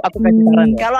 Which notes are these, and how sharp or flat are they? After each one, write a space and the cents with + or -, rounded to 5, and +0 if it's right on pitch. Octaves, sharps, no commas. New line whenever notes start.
A3 +15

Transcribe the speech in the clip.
aku kasih saran ya. Kalau